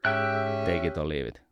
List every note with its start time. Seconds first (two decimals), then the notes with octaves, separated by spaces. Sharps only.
0.05 G#2 C#4 G4 E5 G5 F#6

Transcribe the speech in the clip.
take it or leave it.